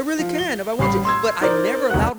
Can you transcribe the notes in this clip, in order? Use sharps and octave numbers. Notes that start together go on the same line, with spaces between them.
F3
G7
A1 G3 B5 C7
C6 E6 G#6
D#4 A#4 C5 D5
E1 C2 D#3 A#3 F#5 F#6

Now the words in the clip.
really can if I want to. But I never allowed